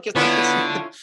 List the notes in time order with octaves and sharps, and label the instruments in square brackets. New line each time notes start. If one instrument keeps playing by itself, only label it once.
[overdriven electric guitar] D3 [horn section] B3 [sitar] C#4 E4 F4